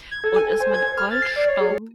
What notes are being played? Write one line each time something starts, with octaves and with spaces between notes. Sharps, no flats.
G#6
A4
G#5
C5
G#6
F6
A6
C7
D5
C#5
G#4